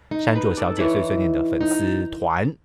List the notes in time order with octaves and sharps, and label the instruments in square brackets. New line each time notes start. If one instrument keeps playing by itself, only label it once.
[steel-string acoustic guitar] D#4
[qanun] B4
A4 D5
E3 C#5 B5
[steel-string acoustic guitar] D#4